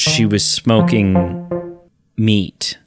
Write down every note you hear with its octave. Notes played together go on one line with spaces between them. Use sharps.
D#3
F3
F3
F3